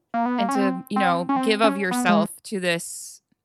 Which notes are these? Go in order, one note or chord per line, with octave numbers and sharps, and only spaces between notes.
A#3
B3
A#3
C#4
C4
C4
C#4
C4
C#4
B3
G#3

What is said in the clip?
And to, you know, give of yourself to this